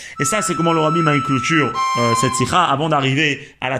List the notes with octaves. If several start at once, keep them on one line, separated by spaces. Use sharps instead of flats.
E6
G5 C6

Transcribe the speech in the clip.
Et ça, c'est comment le Rabbi m'a clôture euh, cette sikha avant d'arriver à la